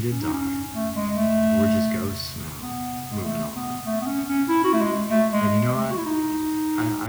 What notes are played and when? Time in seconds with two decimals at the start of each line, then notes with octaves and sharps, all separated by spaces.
0.10 C#4
0.22 D#4
0.33 C#4
0.74 A3
0.95 G#3
1.15 A3
2.61 B3
3.11 G#3
3.24 A3
3.54 B3
3.86 A3
4.01 B3
4.07 C#4
4.28 C#4
4.49 E4
4.64 F#4
4.74 A3
4.80 G#3
5.11 A3
5.32 G#3
5.68 G#3
5.74 A3
5.91 F#4
5.98 E4
6.06 D#4